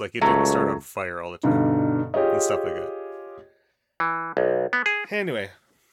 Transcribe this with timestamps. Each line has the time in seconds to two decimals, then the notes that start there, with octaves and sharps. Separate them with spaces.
0.21 C#2 F#3 A3
1.43 G2 B2 D3 D#4
2.14 F4 G4 G#4 C#5 D#5
4.00 E3
4.37 B1
4.73 B3
4.86 G#4